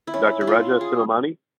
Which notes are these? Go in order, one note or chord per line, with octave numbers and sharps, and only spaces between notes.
E4
C#4
E4
F4
G#4